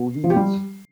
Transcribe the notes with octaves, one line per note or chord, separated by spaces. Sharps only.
F3
G4
G3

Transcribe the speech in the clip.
увидеть